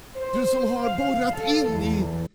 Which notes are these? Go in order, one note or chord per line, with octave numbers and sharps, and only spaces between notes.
C5
F5
A4
E2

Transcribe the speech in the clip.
du som har borrat in i,